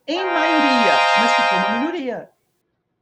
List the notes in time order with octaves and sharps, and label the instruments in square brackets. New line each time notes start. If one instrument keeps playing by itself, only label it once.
[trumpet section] C5 D#5 F5 G5 G#5 A#5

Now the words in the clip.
em maioria, mas ficou uma minoria.